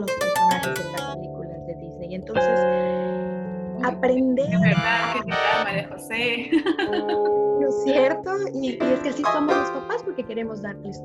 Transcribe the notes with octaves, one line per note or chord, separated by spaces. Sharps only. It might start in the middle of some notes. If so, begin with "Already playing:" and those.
C5
D5
A5
C#4
C3
B4
C#4
F#3 C5 G#5
E3 F5 D6 F#6
A4 A#4 D5 D#5 F#5 G5
G#3
F3 C4 D4 E4
D#5 E5 G#5 C6 C#6 D#6
F4 G4 C5 G5 D6 D#6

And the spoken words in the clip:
los personajes de las películas de Disney. Entonces, aprender... Verdad que María José. ¿No es cierto? Y, y, es que así somos los papás porque queremos darles